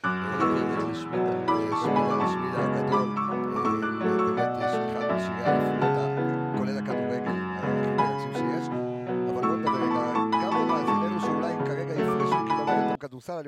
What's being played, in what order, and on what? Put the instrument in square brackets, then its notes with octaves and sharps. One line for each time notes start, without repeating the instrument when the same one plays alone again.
[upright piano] F#2 D6 F#6
E3 G#3 B3 C#6 E6
E2
B2 F#3 B3
E2 B5 D6
A5 C#6
D3 G#3 B3
G#5 B5
D6
F#2 A5 C#6
C#3 G#3 B3
G#2 B5 D6
C#6 E6
F#3 B3
D6
A2 C#6 E6
D6 F#6
F#3 A3
C#6 E6
B2 D5 F#5
D5 F#5
A3
D5
F#2 E5
D3 G#3 B3 D5 F#5
C#3 F#5 A5
E3 B3
G#2
G#3 B3
F#2
C#3 G#3 B3
C#3 G#5 B5
E3 B3
B2
F#3 B3
A2 C#6 E6
B5 D6
E3 B3
A5 C#6
A2 A5 C#6
G#5 B5
E3 B3 A5 C#6
B5 D6
G#2 A5 C#6
E3 G#3 B3
C#3
F#3 A3
D6
C#6
A2 G#5 B5
G#5 B5
E3 G#3 B3 F#5 A5